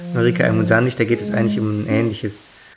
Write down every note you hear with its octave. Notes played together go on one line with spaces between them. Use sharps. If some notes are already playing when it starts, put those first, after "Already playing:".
Already playing: F3
G#3
C#4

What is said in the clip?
Marika Almusanich. Da geht es eigentlich um ein ähnliches